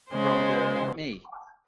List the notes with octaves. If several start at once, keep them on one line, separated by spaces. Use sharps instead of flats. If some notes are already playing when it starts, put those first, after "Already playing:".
C#3 G#3 C5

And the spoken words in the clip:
from their Not from me.